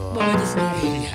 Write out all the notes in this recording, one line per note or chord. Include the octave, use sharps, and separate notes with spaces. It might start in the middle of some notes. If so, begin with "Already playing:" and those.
G#3
B1
F3
D3